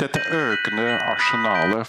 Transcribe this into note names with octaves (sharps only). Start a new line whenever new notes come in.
G6 A#6 D#7 F#7
F#6 B6 D#7 F#7
F#6 A#6 D#7 F#7
B5 D#6 F#6 B6
G6 A#6 D7 G7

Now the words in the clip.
dette økende arsenalet